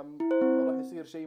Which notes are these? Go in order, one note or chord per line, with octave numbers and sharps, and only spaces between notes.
E4
C5
C4